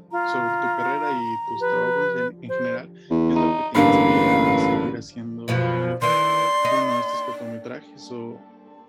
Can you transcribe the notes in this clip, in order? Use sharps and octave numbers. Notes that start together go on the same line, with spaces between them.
F4 A#5
B4
C5
E2
D#4
A1 G2 D3 A#3 B4 F5
F#2 B2 F3
D#3 E3 D5 C6
D#4